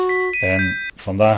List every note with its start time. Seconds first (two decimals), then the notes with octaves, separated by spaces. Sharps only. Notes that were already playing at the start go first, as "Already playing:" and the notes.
Already playing: F#4
0.09 B6
0.33 D#7
0.59 G6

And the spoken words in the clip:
En vandaag